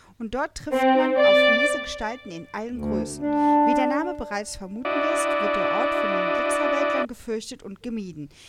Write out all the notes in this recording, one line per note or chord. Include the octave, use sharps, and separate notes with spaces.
C4
D5
D2
D4
D4 E4 F#4 D5 D#5